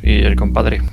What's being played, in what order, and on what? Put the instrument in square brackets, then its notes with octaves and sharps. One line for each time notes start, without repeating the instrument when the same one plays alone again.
[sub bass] B1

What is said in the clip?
Y el compadre